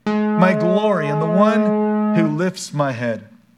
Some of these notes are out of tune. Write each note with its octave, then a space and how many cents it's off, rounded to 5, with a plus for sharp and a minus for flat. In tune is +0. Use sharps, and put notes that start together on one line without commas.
G#3 +35